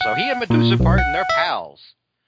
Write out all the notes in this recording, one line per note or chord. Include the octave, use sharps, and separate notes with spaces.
F#5
A#2
B1
F#5
E5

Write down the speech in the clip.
So he and Medusa part and they're pals.